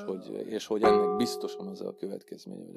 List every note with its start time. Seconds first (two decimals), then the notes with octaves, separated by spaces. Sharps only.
0.83 F#4 G#4 F#5 D6